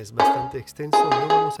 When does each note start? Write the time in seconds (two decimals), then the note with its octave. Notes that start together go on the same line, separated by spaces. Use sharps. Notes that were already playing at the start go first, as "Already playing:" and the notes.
0.20 C#4
0.93 G#4
1.12 G#4
1.30 G#4